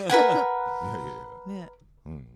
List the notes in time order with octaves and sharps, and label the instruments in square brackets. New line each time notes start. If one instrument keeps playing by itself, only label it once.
[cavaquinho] A#4 B4 F#5 G#5